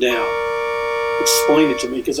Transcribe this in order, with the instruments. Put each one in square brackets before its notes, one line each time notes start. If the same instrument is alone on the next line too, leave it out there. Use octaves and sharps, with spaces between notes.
[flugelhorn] A#4 [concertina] D5 C#6 D6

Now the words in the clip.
down? Explain it to me because